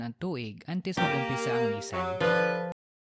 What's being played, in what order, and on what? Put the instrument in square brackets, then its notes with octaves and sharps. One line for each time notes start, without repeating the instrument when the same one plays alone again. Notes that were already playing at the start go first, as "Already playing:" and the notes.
[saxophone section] A#3 [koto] G4
[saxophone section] F#3
[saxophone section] D3 B4 [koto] F3